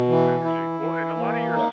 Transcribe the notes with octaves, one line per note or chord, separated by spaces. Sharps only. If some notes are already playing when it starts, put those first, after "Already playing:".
Already playing: B2
E3
E4
E3
A#3
D#4